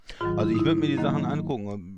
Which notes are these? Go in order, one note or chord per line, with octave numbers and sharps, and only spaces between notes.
G#2 D#3 F#3 F4
E4
D#4
E4
D#4
G#2 D#3 F#3 A#3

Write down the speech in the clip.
Also ich würde mir die Sachen angucken.